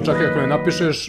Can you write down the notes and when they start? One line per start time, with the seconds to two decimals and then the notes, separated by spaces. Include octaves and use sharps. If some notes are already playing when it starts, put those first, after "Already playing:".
Already playing: D#3 F#3 A#3
0.10 B4 D#5